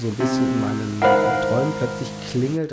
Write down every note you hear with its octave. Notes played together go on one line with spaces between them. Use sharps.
C3
G#2 D#3 E4 A#4 C5 F5 F#5 B5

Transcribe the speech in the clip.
so ein bisschen in meinen äh, Träumen. Plötzlich klingelt